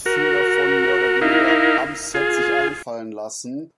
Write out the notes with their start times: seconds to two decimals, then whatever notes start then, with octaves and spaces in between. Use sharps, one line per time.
0.06 F#4 A#4
1.21 D#4 E4 A#4 F5
2.14 F4 G#4